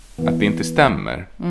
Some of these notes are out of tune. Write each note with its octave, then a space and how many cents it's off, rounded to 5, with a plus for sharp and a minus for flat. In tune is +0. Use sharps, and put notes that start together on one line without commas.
E3 -10 B3 -20